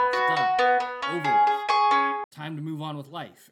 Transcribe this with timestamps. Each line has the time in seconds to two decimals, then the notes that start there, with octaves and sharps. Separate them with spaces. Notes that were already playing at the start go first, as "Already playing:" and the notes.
Already playing: B3 B5
0.13 F#4
0.37 F#4
0.59 B3
0.80 B3
1.02 C#4
1.24 G#4
1.47 G#4
1.69 G#4 G#5 C#6
1.91 C#4